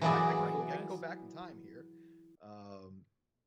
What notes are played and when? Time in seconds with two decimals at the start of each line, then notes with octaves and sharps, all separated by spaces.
0.01 E3 F#3 A#3 E4 G#4 D5